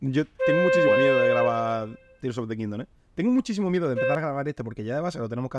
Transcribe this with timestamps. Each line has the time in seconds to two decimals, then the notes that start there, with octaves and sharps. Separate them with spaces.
0.39 C5
3.96 C5